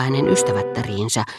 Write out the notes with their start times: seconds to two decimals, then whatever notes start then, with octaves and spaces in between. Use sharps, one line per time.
0.10 C3 B4
0.26 B3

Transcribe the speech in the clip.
hänen ystävättäriinsä